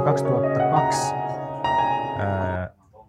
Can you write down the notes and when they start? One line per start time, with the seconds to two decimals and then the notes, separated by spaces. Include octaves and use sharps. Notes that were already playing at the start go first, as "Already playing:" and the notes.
Already playing: C#3 F#3 C#4 G#4
0.08 A#4
0.25 C#5
0.43 D#5
0.60 F#5
0.76 A#5
0.94 G#5
1.64 A#5
1.78 G#5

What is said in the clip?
2002 ää,